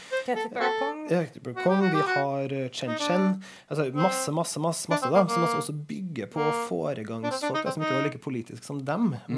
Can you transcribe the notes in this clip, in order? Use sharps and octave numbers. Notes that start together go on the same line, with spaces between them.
C5
A4
C4 F#4 A4
F#4
G4
F#4
G4
F#4
D#4
D4
C4
D4
C4
A#3
A#3
A#3
D4
C4
D4
D#4
C4
D#4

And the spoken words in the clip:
Betty Kong. Vi har uh, Chen Chen. Altså masse, masse, masse, masse da, som også bygger på foregangsfolk da, som ikke var like politiske som dem, mm.